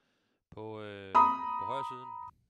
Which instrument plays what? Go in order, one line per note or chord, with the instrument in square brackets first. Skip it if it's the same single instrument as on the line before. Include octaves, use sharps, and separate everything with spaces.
[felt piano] A#5 B5 D#6